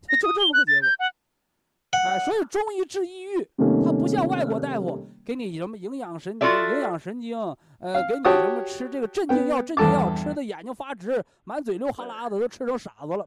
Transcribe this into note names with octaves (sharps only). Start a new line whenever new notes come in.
A#6
D#6
G7
F#6
A6
G6
F#5
F#5
C3 D#3 G3 A3 A#3 C#4
F4 F#4 A4 D5 E5
F5
F#4 G4 C#5 F#5 A5 D#6
B3 G5
E2 G2 A4 A5 D6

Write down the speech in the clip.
就这么个结果。哎，所以中医治抑郁，它不像外国大夫给你什么营养神经、营养神经，呃，给你什么吃这个镇静药、镇静药，吃的眼睛发直，满嘴流哈喇子，都吃成傻子了。